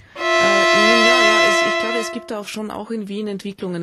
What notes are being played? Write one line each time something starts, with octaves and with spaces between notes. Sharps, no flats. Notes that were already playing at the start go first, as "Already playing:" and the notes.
F4 E5